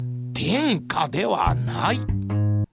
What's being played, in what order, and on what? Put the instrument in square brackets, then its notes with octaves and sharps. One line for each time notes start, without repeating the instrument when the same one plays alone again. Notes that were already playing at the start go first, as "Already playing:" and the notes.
Already playing: [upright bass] B2
B2
A#2
G#2
G2
G#2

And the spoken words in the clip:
天下ではない。